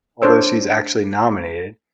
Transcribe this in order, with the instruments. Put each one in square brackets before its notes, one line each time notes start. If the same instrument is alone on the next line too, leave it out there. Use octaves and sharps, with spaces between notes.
[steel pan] D4 A4 C5 C#5 E6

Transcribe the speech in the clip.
although she's actually nominated.